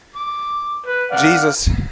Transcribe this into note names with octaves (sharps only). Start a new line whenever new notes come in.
D6
B4
D5 F5 F#5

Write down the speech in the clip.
Jesus,